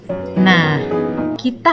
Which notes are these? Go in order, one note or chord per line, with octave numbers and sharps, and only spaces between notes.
F#2 C#5
B4
E3 B3 D#4 B4
B4
F#2 A#4
G#4
E3 B3 D#4 G#4
A#2 D#4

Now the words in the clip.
Nah, kita